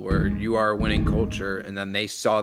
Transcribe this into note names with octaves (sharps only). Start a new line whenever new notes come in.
G#3
A3
C4
A3
G#3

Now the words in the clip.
where you are a winning culture, and then they saw